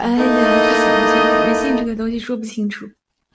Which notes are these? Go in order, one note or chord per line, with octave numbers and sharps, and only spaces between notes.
A3 A#3 D#4 E4 D#5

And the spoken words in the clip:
哎呀，不行不行，人性这个东西说不清楚。